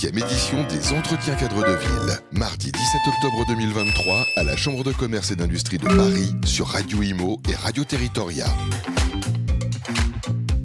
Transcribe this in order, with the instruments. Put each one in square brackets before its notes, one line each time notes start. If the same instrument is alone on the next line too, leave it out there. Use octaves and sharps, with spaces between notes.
[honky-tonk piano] C2 [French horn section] E3 C#4 [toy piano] B4
[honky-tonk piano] C#2 D7
[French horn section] F4
[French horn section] A#2 D3 [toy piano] C#5 [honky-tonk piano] D6 F#6 B6
[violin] A5
E7
[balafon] F#3 G4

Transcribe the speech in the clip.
7e édition des Entretiens cadres de ville. Mardi 17 octobre 2023 à la Chambre de commerce et d'industrie de Paris sur Radio Imo et Radio Territoria.